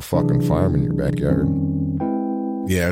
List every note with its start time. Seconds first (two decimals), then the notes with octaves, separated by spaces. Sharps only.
0.14 C3 E3 F#3 D4 E4 G#4
1.29 F2 D#3 G3 C4 C#4
2.00 G#3 C4 E4 B4 G5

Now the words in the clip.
fucking farm in your backyard. Yeah,